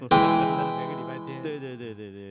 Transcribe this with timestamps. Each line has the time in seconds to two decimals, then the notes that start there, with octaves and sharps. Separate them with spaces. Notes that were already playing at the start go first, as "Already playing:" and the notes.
0.11 E3 G#3 E4 G5